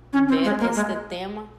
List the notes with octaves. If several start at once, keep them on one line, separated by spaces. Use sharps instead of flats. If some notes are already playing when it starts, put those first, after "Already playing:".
C#4
C4
G#3
A#3
G#3